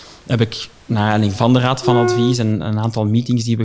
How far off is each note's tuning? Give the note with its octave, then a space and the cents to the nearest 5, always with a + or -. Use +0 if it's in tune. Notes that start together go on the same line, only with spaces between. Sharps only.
F#4 -40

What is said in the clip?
heb ik naar aanleiding van de Raad van Advies en een aantal meetings die we